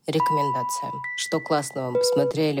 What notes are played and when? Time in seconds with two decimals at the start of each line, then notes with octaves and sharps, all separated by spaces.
0.20 B5
1.04 B6
1.95 B4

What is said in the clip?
рекомендациям. Что классного посмотрели,